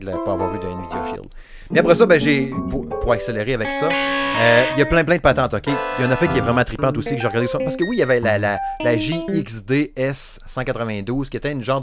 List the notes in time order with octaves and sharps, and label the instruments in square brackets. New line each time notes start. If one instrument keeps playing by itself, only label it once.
[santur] E4 C5
A4 D#5 A5
A3 B3 F5
[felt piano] F3 F#3 G#3 A#3 D4 G#4
A#3 C#4
D#1 F#2 F#3 C4 C#6
D#2
G#4 A4 C5 C#5 G5 C#6
G4 B4 D5
[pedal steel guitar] C#4
[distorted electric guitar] B4 C#5
[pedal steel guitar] D#4
[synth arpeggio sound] D2
[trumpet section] B3 D4 E5 [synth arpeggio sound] A4 F5 [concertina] C5 A5 B5
[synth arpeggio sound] E2 C3 [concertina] G4 F5
[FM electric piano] D3
A#3
G5
C5
C4
A#6
G#2
G5
D#4
E4
G3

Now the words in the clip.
de ne pas avoir eu de NVIDIA Shield. Mais après ça, ben, j'ai pour, pour accélérer avec ça, euh, il y a plein plein de patentes, OK? Il y en a fait qui est vraiment tripante aussi, que j'ai regardé ça. Parce que oui, il y avait la, la, la JXD S192, qui était une genre